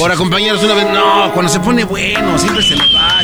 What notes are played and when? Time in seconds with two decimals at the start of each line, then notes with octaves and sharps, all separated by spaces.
0.17 E4 G#4
0.57 G#3 E5
1.52 F3
2.16 C#4 F4 E5